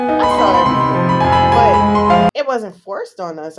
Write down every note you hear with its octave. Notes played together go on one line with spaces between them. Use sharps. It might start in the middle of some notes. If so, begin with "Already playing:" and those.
Already playing: B3 G#5
D#4
B5
C6
D#4 B5
C6
B5
C3 C6
F3
B5
F2 G#5
B5
G#3 G#5
B5
G#3
C6
F3 F5